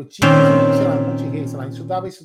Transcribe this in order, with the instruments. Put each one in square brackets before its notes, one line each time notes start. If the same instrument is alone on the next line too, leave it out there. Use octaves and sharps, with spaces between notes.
[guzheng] A#2 D#3 C4 C#4 C6